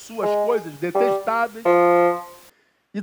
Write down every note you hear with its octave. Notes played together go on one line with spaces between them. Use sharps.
G#3
G3
F3